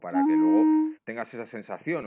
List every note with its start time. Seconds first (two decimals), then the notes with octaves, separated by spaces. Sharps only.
0.14 C#4
0.25 D#4